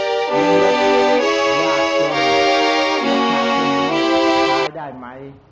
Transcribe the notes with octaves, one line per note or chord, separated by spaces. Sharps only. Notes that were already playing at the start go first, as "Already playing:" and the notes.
Already playing: G4 A#4 D5
B3 D4 G4
E4 G#4 C#5
D#4 G4 A#4 C#5 F5
A#3 C#4 F#4
E4 G4 C5